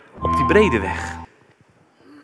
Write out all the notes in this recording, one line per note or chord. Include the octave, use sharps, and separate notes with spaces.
E2 C6
E5
F5
G5
A5
A#5
A#5
A5
G5